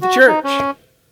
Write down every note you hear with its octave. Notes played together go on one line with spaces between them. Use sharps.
F#4
D#4
C#4